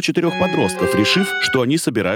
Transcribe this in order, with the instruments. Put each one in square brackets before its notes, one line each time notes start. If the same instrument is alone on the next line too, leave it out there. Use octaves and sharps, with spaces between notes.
[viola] F#3 G#5
G4 C5
F#5